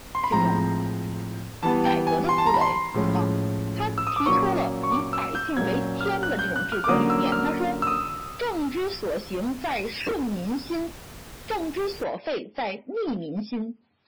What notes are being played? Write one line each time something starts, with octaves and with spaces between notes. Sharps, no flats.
C6
B5
A2 F3 G#3 C4 A#5
E3 G3 B3 A5
G5
G#5
C6
A5
A#5
B5
C6
A2 F3 G#3 C#4
E6
D#6
D6
A#2 F#3 A#3 C#4 C#6
C#6
D6
E6
G6
A#2 F#3 A#3 C#4 G#6
F6
F#6
G6
F#6
F6
D6
D3 F#3 A#3 C#4 D#6
E6
F6
E6
D#6